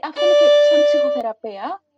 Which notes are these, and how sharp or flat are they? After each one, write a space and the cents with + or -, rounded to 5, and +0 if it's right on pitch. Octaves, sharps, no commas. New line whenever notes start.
D5 +0